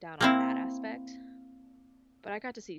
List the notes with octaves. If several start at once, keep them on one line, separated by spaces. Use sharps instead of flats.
A#3 C4 E4